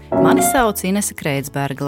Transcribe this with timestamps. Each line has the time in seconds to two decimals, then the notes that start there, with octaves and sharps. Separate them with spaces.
0.11 B2 F#3 A#3 C#4 E5
0.39 F5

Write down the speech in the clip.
Mani sauc Inese Kreitsberga.